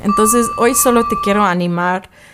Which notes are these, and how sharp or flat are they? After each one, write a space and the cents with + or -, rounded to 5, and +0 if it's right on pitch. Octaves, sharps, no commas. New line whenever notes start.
D6 -5
D6 -35